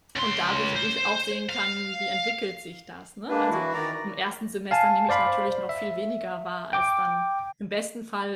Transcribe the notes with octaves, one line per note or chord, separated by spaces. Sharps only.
C#2 C6
C5
F5
G#3 A#3 D4 B4
E3 E4 F#4
D#3 D5 A#5
F5 G#5 A5
C5 D5 F5 B5
E5
G5 D6